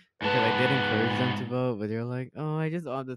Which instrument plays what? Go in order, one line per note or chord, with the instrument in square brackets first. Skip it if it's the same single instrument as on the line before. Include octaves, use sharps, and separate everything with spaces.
[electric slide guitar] G#2 B3 A5 [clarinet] B4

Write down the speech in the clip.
because I did encourage them to vote, but they're like, "Oh, I just all the